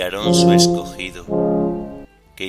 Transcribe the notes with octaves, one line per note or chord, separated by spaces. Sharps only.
F#2 C#3 F3
C#3 F3 G#3